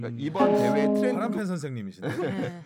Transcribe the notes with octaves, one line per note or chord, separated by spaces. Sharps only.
G#3 C4 G#4 D5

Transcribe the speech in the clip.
그러니까 이번 대회 트렌드도 파란 펜 선생님이시네.